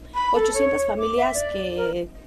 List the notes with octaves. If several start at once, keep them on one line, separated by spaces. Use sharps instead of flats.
B5
A4
C#5
D6
E5
D5
A#4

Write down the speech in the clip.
800 familias que